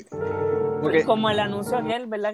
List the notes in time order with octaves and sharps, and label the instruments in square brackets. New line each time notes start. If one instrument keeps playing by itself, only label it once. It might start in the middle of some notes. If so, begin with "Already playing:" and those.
[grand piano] G2 D#3 G3 D4 [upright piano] A4
[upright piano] A#4
A4
[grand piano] F#3 A3 D4 F#4
C3 D#3 F#3
A2 G3 D4 F#4
[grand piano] D#3 A3 D#4 [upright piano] A#4